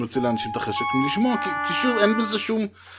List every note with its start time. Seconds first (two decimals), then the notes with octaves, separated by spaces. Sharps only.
0.15 G#5
0.77 C#6
1.30 D4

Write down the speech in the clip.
יוצא לאנשים את החשק מלשמוע, כי, כי שוב אין בזה שום